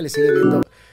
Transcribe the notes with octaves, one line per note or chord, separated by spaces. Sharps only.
A4
G#4
F#4
E4
B2 F#3 B3 D4